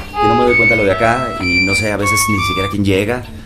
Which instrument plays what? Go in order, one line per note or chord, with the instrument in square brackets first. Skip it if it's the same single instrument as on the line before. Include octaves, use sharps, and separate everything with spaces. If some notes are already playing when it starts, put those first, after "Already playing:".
[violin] G#4
C#7
E5
D7
C#6
D6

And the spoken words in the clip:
que no me doy cuenta de lo de acá y no sé a veces ni siquiera quién llega